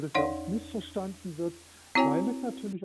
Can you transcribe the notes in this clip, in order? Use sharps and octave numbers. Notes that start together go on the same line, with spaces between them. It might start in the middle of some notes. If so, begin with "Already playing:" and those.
E2 D#4 C#5 D5 F#5 C6
C4 E4 F#4 C#5 G5 G#5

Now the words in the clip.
das ja oft missverstanden wird, weil es natürlich